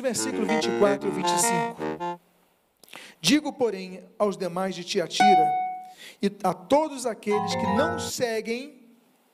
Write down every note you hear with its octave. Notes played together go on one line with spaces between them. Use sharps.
A2
F#2
D#3
A#2
C#3
D2
F3
A#3
D#2
F3
F#5
G#2 F3 F#5 G5 B5
F#2 A#3 C5 A#5
A#4 F5 G#5 B5
A5 E6 F#6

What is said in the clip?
o versículo 24 e 25: Digo, porém, aos demais de Tiatira e a todos aqueles que não seguem